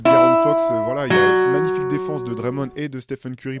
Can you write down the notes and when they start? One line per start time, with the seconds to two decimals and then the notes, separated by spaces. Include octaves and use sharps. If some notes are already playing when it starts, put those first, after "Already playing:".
0.05 E4
1.10 F#3